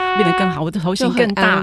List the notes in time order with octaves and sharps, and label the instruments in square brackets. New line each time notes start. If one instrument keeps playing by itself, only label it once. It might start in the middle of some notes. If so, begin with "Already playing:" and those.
Already playing: [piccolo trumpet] F#4